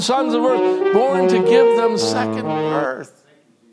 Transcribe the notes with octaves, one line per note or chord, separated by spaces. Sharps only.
D#4
F#3
G4
F#3
A#4
A2
D#3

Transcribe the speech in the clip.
sons of earth, born to give them second birth.